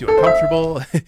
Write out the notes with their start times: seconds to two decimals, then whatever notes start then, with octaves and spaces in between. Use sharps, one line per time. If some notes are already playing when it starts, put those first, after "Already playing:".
0.08 A4
0.17 C5
0.26 E5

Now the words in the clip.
you uncomfortable